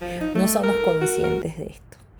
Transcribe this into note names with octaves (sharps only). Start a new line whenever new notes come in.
F3
D#4
A3
A#4
F#4
A#4